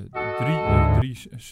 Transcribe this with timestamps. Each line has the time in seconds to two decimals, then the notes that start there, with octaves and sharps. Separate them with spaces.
0.15 F#4 A4 D#5
0.63 D2 G#2